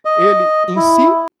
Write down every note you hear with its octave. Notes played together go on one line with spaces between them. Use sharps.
D#5
E4